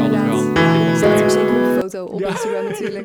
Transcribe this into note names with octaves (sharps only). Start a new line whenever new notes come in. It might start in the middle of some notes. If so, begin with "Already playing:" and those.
Already playing: D3 A3 B3
A3
F#4
E3 F#4
A3
G#3 F#4
F#4
B3